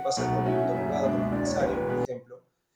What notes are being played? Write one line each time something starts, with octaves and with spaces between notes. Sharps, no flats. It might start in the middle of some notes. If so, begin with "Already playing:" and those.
Already playing: F#5
B1 B2 A3
A2 F#3 C#4 F#4 E5
F#1 F#2 C#3
C#2 B2 G#3 D4
E1 E2 D3 D5
C#5
E1 E2 D3 B4
B2 G#3 B3